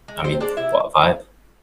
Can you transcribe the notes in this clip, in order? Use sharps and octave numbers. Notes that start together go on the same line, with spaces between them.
G#3
C3 C4 C5
G#3 D4 D5
C3 E4 E5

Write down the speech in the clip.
I mean, what a vibe.